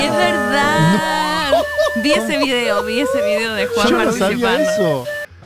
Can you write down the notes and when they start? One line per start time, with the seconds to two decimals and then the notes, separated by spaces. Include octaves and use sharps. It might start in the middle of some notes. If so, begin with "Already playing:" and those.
0.12 D5
1.61 D5
2.58 B4
3.57 B4
3.69 A#4
3.82 B4
3.94 D5
4.56 D#5
5.05 D5